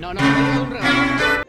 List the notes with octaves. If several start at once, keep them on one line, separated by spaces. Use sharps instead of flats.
C3 A3
B2 C#4 E4
D4 A4 B4